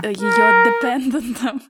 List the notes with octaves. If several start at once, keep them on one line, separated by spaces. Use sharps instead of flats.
A#4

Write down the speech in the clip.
будет ее депендентом.